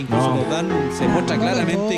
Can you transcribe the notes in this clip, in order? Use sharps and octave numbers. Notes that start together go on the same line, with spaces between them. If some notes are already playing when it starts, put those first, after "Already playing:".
A2 G4 A4
E3 A3
F2 F#4 G#4
C3 F3 G#3 B3
A#2
F#3 A3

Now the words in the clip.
incluso No. nos dan se No, muestra no claramente